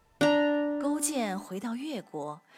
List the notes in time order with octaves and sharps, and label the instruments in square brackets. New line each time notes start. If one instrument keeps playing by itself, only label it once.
[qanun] D4 A#5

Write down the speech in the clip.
勾践回到越国，